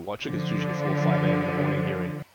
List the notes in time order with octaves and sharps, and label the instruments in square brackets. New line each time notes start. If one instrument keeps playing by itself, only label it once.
[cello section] D3 F3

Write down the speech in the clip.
watch it because it's usually 4 or 5 a.m. in the morning here in